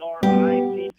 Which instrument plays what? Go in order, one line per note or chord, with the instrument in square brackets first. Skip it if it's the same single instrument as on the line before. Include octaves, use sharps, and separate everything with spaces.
[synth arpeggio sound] G3 [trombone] B3 [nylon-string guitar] G4